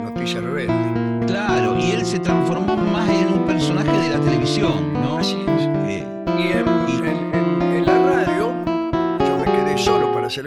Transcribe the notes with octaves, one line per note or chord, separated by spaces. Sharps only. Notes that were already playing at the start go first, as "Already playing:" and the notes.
Already playing: A#3
F3
A#3
A#2 E4
A#3
A#3
A#2 E4 F#4
F3
F3
A#3 E4 F#4
D4
F#4
F3 F4
E4
D#4 F4
G3 E4
B3
D#4
D3
B3 E4
D3
D#4 F4
D3
E4
D3 D#4
B3
G3
D3 E4
G3
G3
F3 E4
A#3
E4
F3
F3 D#4
F3 E4
C#4 D#4 F4
F3 E4 F#4
F3
D#4 F4
A#3
A#3 E4
F3 E4 F#4
C#4 F#4 G#4
A4
G3 F#4 G#4
A#2
F#4 G#4
C4